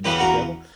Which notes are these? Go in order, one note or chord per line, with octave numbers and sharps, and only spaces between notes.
E2 C#3 E3 G4 B4
F#4 A#4